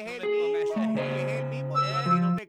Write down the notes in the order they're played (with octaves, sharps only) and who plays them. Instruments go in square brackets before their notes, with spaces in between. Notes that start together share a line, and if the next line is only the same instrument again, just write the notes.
[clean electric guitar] G#4
A3
C#3 C5 D#5
[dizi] E6
[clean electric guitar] F3